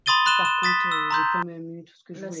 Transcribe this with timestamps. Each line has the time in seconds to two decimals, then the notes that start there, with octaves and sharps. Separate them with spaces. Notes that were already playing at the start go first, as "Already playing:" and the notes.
0.06 B5 C6 D#6 A6 D#7 G7
0.25 B5 C6 F#6 D#7 E7 G7
0.45 E7
0.63 D#6 A6 B6
0.92 E6
1.11 A#5 C6 G6